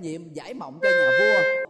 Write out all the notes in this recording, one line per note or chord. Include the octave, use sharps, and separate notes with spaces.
C5